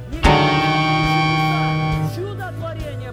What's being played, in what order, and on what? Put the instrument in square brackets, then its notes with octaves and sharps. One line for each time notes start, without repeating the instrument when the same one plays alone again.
[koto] D3 F#3 G#3 [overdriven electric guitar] D#3 [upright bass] D4 [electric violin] G5 C#6